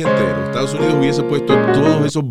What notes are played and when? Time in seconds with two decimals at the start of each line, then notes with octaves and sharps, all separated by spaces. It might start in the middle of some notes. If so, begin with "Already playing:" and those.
0.05 C#3 G#3 C#4 C5
0.77 F3 A#3 F4
1.49 A#2 G#3 C#4 G#4
1.68 F#4
1.86 D#4